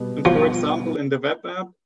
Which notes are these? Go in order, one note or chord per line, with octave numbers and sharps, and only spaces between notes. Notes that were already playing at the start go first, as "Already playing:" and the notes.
Already playing: B2 G3 B3
F3